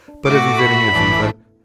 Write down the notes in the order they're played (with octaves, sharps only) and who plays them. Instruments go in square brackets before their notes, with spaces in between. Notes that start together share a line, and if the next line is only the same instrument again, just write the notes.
[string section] A2 A3 F#4 [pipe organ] D6
[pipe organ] B5
[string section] A1 A2 E3 A3 D4